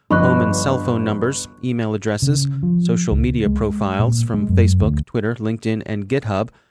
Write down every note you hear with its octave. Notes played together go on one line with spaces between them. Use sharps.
G1 F3 D4 D#5 B5 C#6 F#6
C#3
F3
C#2
G#3
A#2
G#3
F#2
D2